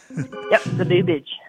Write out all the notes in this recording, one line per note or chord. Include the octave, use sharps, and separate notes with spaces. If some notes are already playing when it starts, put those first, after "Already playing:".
C4
G#4 C5 D6 F#6
B2 D3 F3 F#3 B3